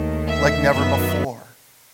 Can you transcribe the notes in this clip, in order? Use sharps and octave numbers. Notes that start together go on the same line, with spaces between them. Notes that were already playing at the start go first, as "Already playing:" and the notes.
Already playing: D#2 D#3 A3
E5
F#2 D#3 F#3 B3 E5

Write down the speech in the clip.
like never before.